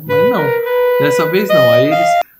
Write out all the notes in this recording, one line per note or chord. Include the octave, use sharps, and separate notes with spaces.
B4
A#4
B4
D#5
F5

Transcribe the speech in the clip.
Mas não. Dessa vez não. Aí eles